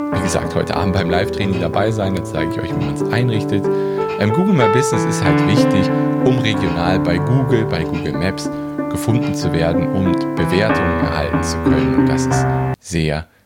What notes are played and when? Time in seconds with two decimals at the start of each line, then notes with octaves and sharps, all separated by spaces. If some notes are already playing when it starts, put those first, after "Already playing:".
Already playing: D4
0.12 E2
0.44 E2
0.76 E2
1.08 G3
1.40 A2
1.73 A2
2.04 A2
2.37 E4
2.69 D3
3.00 G3
3.33 D3
3.64 G3
3.97 A4
4.30 A4
4.61 A4
4.93 E3
5.25 D3
5.57 C4
5.89 D3
6.21 C4
6.54 D2
6.85 D3
7.17 D2
7.49 G3
7.81 D3
8.14 D4
8.45 D4
8.78 D4
9.10 D3
9.42 D3
9.74 C4
10.06 E4
10.38 E3
10.69 E2
11.02 E2
11.33 E2
11.66 C3
11.98 C3
12.31 C2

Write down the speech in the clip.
Wie gesagt, heute Abend beim Live-Training dabei sein, da zeige ich euch, wie man es einrichtet. Ähm, Google My Business ist halt wichtig, um regional bei Google, bei Google Maps gefunden zu werden und Bewertungen erhalten zu können. Und das ist sehr,